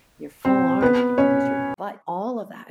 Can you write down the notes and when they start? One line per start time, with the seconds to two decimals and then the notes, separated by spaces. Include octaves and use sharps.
0.45 C4 C5
0.82 B3 B4
1.18 C#4 C#5